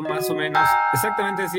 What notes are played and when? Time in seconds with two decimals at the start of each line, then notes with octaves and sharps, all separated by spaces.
0.05 F#4 D#5
0.55 G5 G#5 A#5 E6 F6 G6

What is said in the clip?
más o menos, exactamente así